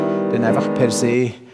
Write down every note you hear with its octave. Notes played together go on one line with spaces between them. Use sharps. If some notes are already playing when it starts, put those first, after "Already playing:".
Already playing: D#3 G3 B3 E4
D#3 G#3 B3 D4